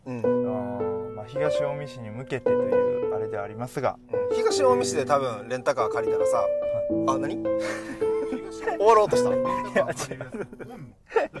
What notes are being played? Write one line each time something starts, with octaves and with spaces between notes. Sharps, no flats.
B2 B4
A4
C5
D5
C5
B2 B4
C5
B4
A4
B4
A4
G4
B2
A4
A4
A4
C5
D5
D5
A2 E3
C5
A4
B2 B4
C5
C6
B5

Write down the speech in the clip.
うん。あーまあ、東近江市に向けてという、あれではありますが。うん。東近江市で多分、レンタカー借りたらさ、はい。あ、何？終わろうとした。レンタカー借りるやつ、おんの？